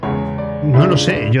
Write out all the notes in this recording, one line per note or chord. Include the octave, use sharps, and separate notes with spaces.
E2 C#3 G#3 C#5
D5
C#2 C#3 G#3 D4 E4 E5
D5